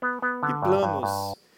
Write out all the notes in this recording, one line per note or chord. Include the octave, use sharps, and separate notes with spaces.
B3
B3
D3
G2
G2
G2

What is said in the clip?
e planos,